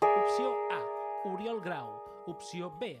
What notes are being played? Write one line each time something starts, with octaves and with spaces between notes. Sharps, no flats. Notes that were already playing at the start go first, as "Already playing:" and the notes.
G#4 A#4 D5 E5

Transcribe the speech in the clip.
Opció A. Oriol Grau. Opció B.